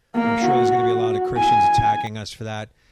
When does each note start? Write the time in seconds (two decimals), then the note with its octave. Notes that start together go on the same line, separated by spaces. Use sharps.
0.15 A#3
0.45 F#4
1.37 G#5